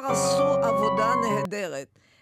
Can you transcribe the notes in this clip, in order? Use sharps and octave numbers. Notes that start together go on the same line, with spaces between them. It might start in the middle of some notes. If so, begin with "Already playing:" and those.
F2 C#3 F#3 D6
D#6
D6
C#6
B5
C#6
C6
C#3 B5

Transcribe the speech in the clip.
עשו עבודה נהדרת.